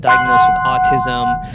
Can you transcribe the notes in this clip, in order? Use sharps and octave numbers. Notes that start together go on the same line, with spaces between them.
F#5 C6 F#6